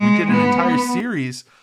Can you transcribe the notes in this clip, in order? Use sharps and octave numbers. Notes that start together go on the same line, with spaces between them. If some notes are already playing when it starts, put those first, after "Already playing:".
Already playing: G#3
B3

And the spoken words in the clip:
We did an entire series